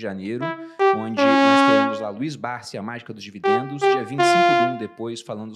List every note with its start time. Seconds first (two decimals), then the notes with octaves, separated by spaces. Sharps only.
0.41 E4
0.80 G4
1.18 C#4
3.44 G4
3.82 G4
4.20 F4